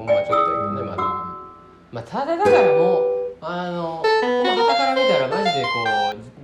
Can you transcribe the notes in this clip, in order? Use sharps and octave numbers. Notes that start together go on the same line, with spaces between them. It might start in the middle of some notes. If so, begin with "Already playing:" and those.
D5 E5 G5 G#5
E4 G#4 G5 D#6 E6
F#4 F#5 D6 E6
G4 B4
A4
B3
F#4
A#4
F5
C5
A4
F5
C6
G5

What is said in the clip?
ほんまちょっとやけどねうん。まだ。う、まあ、ただだからもうあのほんま旗から見たらマジでこう